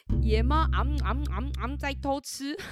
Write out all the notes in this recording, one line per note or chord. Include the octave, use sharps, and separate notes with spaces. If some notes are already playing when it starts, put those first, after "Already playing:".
C2 A#2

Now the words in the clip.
野猫昂昂昂昂在偷吃，